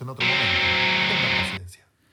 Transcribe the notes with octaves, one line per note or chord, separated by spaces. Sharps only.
F#3 C4